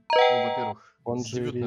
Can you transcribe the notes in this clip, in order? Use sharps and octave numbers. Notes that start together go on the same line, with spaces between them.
B4 D#5 F#5 G5 A#5